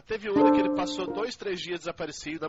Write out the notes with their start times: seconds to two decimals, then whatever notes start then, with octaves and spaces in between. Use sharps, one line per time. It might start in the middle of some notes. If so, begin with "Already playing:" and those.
0.36 D4 A4 C5
1.08 F4 A#4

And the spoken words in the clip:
Teve hora que ele passou dois, três dias desaparecido.